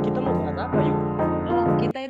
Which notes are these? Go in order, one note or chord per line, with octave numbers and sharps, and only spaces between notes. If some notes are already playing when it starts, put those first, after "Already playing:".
Already playing: F2 D3 F3 G#3
F2
D3 F3 G#3
F2 D#4
F4
D3 F3 G#3